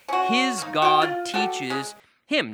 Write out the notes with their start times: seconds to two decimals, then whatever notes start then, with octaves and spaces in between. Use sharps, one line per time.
0.08 C#4 F#4
0.58 A#3 D#4
0.82 F#4 G5
1.02 F4
1.34 F#4 G4 A4
1.70 G#3